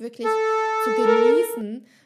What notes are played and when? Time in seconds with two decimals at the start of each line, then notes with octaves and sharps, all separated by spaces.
0.25 A4
1.03 A#4